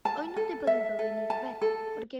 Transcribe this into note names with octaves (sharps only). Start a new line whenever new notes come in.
A5
A4
E5
A4
A5
A4